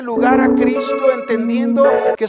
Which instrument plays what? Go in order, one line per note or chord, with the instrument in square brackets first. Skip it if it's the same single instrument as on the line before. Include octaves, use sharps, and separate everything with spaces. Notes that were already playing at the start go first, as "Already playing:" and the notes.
[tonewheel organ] B3 C#4 A4
C#5 C#6 E6
A#3
A4 B4 C#5 D#5 F#5 A5